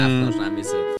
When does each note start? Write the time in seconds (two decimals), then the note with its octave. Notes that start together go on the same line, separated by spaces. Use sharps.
0.19 D#4 E4
0.66 G#4 B4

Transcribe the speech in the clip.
einfach noch schnell den